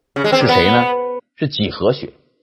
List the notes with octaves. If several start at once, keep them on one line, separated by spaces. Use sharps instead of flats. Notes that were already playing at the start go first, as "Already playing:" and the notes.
C#3
G#3
C4
A#2
B3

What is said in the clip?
是谁呢？是几何学。